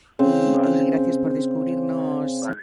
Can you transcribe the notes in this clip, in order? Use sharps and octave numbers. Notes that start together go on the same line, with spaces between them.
C#3 C4